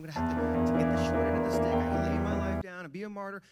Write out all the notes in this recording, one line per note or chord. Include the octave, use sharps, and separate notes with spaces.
E2 A5
E3 A#3 D4
E2
E3 A#3 D4
E2
E3 A#3 D4
E2
E3 A#3 D4
E2 G5
E3 G3
E2
E3 G3